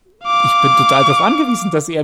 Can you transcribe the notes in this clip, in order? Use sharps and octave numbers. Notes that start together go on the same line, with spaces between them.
F5 D6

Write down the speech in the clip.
ich bin total darauf angewiesen, dass er